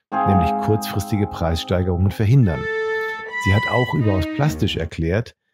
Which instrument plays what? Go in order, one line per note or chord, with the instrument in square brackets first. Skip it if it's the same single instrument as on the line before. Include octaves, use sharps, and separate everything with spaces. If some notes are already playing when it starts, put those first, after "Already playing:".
[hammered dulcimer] G#2 C4 G#4 F5
[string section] A4
B5
D#4
D#2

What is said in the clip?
nämlich kurzfristige Preissteigerungen verhindern. Sie hat auch überaus plastisch erklärt,